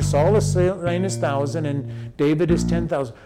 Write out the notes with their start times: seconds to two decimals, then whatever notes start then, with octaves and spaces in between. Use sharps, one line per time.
0.01 G1
0.86 A#2
2.49 A#1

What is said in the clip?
Saul is slain thousand, and David is ten thousand.